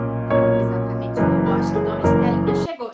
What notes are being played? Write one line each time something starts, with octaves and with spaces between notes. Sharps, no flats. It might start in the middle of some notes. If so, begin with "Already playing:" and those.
Already playing: B1 A#2 A#3 C#4
B1 A#2 A#3 C#4 C#5
F#1 F#2 E3 A#3 B4
A#4
G#4
F#1 F#2 E3 A#3 A#4
G#4